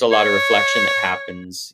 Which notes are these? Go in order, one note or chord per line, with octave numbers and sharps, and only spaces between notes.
C#5